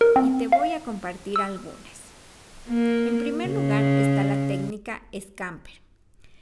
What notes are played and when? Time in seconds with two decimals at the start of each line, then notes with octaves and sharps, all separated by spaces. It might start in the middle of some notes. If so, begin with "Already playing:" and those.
0.01 A#4
0.16 C4
0.52 F5
1.36 E6
2.69 A#3
3.47 C#3